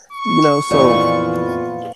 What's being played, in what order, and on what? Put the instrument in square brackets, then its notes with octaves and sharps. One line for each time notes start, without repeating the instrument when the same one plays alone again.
[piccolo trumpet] C#6
[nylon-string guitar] F2 E3 [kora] A#2 [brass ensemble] B3 F4